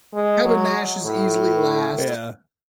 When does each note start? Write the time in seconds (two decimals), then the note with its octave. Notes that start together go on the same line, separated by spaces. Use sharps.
0.14 G#3
0.45 F#3
1.05 A2